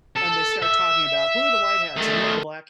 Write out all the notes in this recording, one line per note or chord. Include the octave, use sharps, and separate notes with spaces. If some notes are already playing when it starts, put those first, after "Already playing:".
A4
E5
D#3 A3